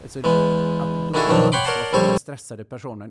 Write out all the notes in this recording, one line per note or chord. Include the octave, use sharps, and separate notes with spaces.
E2 G#3 B3
D#3 D4 E4 F#4 G#4 A4
B1 F#2 D#3 F3 D4 A5
C#5 F#5 G5 B5 C6 D6
A#4 C#5 D5 F#5 A5 C6
A#1 G3 A4 C5 C#5 C#6